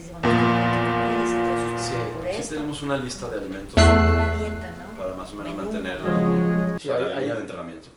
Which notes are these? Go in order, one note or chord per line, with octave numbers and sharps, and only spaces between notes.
E2 A#2 F3
E2 A3 E6 F#6 C7
C#3 F3 F#3 G#3 G#4 C#5 D#5